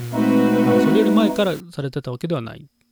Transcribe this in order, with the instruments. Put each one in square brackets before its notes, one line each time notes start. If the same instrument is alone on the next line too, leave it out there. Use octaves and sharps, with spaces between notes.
[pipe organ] G#3 A3 D#4 [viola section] C4 F#4 B4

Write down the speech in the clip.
んはいそれより前からされてたわけではない？